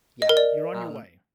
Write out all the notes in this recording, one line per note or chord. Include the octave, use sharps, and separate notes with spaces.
D#5
A#4
D5